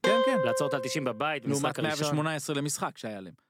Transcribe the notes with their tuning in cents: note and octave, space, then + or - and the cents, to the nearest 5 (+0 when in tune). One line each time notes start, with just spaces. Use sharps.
C5 -5